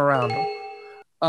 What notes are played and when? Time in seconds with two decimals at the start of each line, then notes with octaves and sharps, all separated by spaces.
0.15 A#4
0.22 G#4
0.30 G5